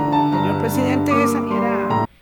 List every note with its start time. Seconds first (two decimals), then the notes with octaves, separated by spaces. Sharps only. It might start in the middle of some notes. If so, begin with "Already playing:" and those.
Already playing: D3 A3 A#5
0.12 A5
0.32 G2 A#5
0.72 G2
1.11 A#3 D6
1.50 G3 C6
1.90 A2 A#5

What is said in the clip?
el anterior presidente saliera